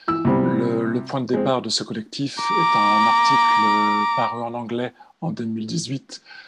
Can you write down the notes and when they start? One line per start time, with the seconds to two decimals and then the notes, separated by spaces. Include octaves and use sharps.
0.08 E3 E6
0.25 C3 E3 G3 B3 C4
1.34 G#3 C4
2.42 A#5 D6